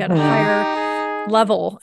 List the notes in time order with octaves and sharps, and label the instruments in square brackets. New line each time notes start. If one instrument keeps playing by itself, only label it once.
[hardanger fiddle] D#4 [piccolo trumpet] G4
[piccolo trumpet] G4
G#4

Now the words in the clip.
at a hmm higher level